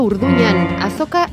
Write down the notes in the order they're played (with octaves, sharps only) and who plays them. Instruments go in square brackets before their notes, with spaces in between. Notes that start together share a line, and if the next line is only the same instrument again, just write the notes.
[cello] F#2 F3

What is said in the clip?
urduñan, azoka